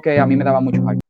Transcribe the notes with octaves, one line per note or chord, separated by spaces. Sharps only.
B2 F#3 C4
B2 F#3 C4